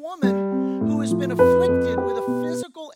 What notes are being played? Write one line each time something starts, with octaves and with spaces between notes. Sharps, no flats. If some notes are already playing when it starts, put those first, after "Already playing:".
G3
C4
A2
F3
F2 B4
F2
G4
B2